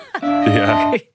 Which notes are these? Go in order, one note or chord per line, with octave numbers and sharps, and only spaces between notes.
D4 D5 E5 F5
D#5
E5 A5 C6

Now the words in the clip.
det er okay.